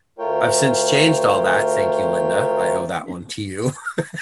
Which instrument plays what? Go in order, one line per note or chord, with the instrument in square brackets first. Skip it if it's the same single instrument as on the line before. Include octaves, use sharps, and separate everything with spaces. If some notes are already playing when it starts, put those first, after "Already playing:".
[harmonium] D2 A3 F4 A#4 C#5 G5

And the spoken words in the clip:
I've since changed all that. Thank you, Linda. I owe that one to you.